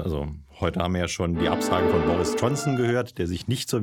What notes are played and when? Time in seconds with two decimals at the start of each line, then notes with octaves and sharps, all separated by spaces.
1.36 A3 B3 D4 D#4 G4 A4
2.55 F5